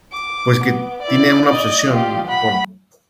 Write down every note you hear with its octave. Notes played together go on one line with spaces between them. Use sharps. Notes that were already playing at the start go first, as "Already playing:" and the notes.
D6
B3
E4 D5
D5 D#5
F4 G4
F#5 B5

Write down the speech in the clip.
pues que tiene una obsesión por,